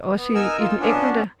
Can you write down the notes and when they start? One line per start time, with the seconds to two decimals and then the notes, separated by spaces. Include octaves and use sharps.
0.17 B3
0.35 D#4 A#4 G#5 E6
0.60 F4
0.80 B3 C#4 D4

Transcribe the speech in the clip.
også i, i den enkelte,